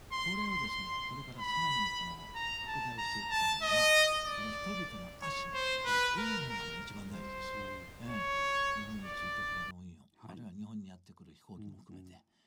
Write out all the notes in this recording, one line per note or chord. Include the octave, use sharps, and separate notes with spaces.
C6
C6
B5
A#5
A5
A#5
A5
D#5
D5
C#5
C5
B4
A#4
A#4
C5
C#5
D5